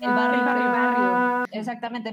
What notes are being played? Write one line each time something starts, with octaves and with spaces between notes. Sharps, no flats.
B3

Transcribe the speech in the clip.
barrio. Del barrio. Exactamente.